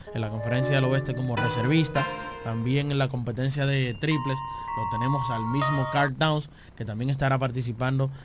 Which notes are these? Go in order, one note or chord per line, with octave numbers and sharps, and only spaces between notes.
G#3
D5
D4 F#4 G#5
D#3
D#3 B4
F4 A#4 C5
F7
A#5 C6 A#6
A#5 C#6 B6
C#6
C#6 F6
D#5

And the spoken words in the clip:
en la conferencia del oeste como reservista. También en la competencia de triples lo tenemos al mismo Carl Towns que también estará participando